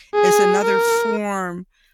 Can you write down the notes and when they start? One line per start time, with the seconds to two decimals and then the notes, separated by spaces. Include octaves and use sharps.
0.14 G#4
0.64 A#4